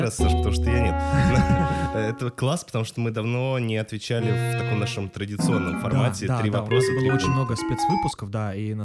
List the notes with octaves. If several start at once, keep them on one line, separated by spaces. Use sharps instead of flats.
D#2 B3 F#4
C#4
B2 A#3 F4
E3 F#3 A#3 C4 C#4
C#6 E6 F6 D7
A3
G4
A#6
C#4
C6
E4
G#5
A5